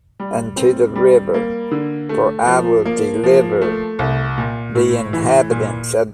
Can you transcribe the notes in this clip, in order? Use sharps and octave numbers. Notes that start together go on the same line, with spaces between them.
G3
C4
G3
A#3
D3
A3
F3
A#3
F3
A3
C2
A#2
A2
E3
A#2